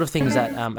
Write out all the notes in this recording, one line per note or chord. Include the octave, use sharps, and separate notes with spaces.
C#4
A3
D4
C#4